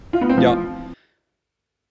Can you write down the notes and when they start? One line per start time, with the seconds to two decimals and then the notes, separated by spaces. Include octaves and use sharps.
0.13 F4
0.21 B3
0.30 C4
0.38 F3